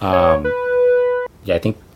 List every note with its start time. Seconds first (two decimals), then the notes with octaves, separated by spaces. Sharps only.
0.13 C#5
0.44 B4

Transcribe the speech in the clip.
Um, yeah, I think